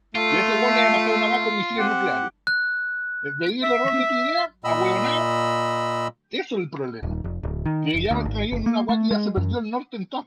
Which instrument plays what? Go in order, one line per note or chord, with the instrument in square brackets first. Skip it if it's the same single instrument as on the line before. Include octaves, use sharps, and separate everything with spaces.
[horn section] A3 [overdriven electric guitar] F4
[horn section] C4 G4 F#5
[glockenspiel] F#6
[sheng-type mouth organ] E5
[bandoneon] A#2 D#5 B5 E6
[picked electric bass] D#1
F1
D1
D#3
F1
D2
G#1
F#1
A#3
A3
G#3
F#2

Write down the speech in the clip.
Y a ese weón le haya pasado una vaca con misiles nucleares. Eh, ¿Veí el error de tu idea? A hueonao. Eso es el problema. Que ya me traído en una weá que ya se perdió el norte en todas